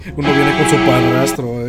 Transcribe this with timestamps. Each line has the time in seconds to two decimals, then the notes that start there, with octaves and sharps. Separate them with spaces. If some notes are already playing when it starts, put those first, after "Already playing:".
0.24 F#3 E4 G4 G#4